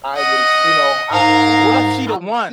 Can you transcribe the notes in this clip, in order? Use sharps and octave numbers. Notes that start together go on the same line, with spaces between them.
D#5 F#5
G#2 A#4 F5